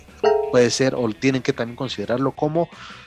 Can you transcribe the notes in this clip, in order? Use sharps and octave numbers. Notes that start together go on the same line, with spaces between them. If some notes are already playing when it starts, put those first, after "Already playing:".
G#4 A4 E5 F5 G5 A#5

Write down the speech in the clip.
puede ser, o tienen que también considerarlo como